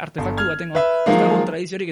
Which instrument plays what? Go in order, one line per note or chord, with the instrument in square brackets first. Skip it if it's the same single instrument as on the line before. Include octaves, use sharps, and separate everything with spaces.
[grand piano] G1
F6 G#6
B4 E5
D#3 F3 F#3 G#3 A#3